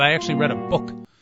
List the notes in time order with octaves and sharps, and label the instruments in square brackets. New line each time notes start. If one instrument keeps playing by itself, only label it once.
[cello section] A#2 G3 A#3 F4
F#4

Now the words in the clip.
I actually read a book,